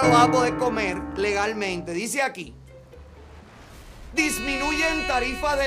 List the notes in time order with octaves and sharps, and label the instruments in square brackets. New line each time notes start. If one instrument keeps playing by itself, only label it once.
[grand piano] A#1 D#3 C#7
[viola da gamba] F#4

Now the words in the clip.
lo vas a poder comer legalmente. Dice aquí. Disminuyen tarifas de